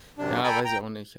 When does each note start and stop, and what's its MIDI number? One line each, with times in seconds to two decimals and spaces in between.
0.18 0.40 42
0.18 0.40 48
0.18 0.40 62
0.44 0.60 69
0.44 0.60 79
0.44 0.60 80
0.44 0.60 82
0.44 0.60 83
0.65 0.78 79
0.65 0.78 82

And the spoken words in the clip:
Ja, weiß ich auch nicht.